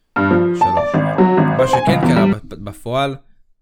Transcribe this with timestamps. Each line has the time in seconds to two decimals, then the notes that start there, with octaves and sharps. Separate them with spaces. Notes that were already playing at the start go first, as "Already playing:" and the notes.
0.16 G2
0.31 F3
0.61 A5
0.77 D5
0.94 G#1
1.18 F#3
1.37 G#1
1.59 C5
1.73 G#5
1.87 C#2
2.03 E2
2.16 G3